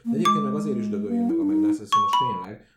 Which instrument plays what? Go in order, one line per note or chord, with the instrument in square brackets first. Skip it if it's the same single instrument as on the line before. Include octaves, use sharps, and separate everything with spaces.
[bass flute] A#3
A3
[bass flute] G#3 [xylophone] D6
[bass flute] A#3
E4
D4
D#4
[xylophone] C#6
B5